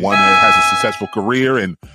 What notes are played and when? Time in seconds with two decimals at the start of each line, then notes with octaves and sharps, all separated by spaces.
0.10 E5 G#5